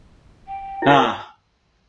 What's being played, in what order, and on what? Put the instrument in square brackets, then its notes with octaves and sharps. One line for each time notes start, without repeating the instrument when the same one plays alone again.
[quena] G5
[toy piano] E4 G#5 [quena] A#4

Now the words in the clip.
啊